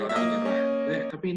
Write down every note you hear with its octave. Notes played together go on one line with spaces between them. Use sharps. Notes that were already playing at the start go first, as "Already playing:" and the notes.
E5
A#3 D#5
C#4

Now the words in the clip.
ya. orang nyerah eh tapi